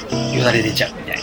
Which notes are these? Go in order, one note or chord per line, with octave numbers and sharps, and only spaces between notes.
G2 C3 A#3 E4